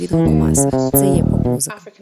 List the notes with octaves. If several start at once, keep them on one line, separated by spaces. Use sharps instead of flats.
E3
D#2
C#3
C3
C#3
D#1
B2